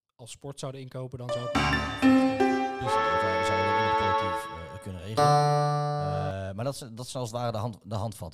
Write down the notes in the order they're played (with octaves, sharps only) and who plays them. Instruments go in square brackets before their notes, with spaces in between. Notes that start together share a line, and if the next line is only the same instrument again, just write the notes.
[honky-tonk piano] D5
D2
A6
C4
G4
[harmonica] A4 C#5
[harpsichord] D3